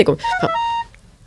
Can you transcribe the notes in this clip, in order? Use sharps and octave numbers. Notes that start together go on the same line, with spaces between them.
A#5
F#5
F5
E5
A#5